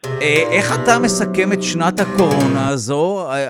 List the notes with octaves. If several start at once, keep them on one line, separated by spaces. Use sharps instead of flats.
C3 G#4
A#2 D#4
C3 B3
F#3
D#4
B3
C3 G3
C#3
A#2 E3
D#3